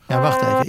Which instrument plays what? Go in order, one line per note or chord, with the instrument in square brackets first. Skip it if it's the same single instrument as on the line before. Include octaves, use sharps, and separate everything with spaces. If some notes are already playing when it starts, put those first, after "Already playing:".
[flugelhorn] C4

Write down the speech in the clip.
Ja, wacht even.